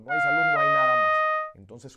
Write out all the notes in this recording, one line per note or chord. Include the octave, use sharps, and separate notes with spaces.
F5
D#5